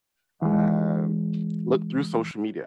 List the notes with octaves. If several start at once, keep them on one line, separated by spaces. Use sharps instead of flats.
E3 G#3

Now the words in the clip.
Um, look through social media.